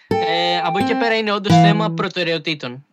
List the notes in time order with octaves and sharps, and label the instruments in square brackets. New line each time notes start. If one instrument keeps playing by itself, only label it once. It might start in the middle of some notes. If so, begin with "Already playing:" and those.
[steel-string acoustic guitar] A4 [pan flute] G5
[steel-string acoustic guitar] C4
[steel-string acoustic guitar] E3 [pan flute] F5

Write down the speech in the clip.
Ε, από εκεί και πέρα είναι όντως θέμα προτεραιοτήτων.